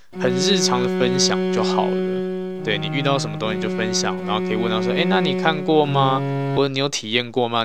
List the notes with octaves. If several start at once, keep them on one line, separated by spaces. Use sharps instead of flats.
F#3
D#3
F#3
F#3
C#3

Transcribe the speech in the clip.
很日常的分享就好了。对，你遇到什么东西就分享，然后可以问到说，诶，那你看过吗？或者你有体验过吗？